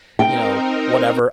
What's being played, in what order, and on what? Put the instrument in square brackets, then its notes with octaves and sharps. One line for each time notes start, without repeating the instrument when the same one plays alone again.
[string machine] C4 D#4 A#4 [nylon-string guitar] G5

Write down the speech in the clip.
you know, whatever.